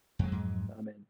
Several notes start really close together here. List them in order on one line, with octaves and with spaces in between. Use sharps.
F2 G#3 F#3 G#2